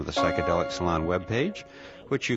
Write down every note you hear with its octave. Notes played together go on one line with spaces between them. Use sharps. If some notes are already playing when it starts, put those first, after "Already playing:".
C#4 F5 C#6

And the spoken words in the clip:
of the Psychedelic Salon webpage, which you